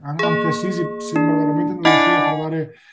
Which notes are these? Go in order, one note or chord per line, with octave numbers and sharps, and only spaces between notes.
A#3 G#4
D4
D4 E4 D#5 F#5 G#5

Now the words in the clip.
An- anche Sisi sembra veramente non riuscire a trovare